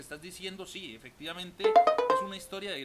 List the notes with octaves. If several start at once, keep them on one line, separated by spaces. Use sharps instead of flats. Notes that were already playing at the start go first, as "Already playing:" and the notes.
A4
F5
D#5
B4
C5